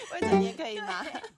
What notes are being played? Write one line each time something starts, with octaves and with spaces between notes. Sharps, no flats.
A3 A4
G3 G4